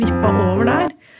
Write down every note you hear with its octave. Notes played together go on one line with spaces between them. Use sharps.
F2
G2
C3
D3